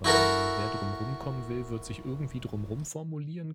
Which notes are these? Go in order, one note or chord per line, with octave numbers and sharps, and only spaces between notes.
E4 F#4 A4 A#4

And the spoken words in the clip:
weil wer drum rumkommen will, wird sich irgendwie drum rum formulieren